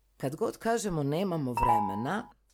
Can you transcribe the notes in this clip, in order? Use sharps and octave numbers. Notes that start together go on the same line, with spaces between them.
A#5
B5
G#5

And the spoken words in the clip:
kad god kažemo nemamo vremena,